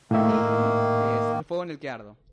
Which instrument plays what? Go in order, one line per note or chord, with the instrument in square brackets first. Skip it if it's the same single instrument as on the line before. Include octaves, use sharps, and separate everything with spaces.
[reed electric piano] A2 E5 [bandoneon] D#3 A#3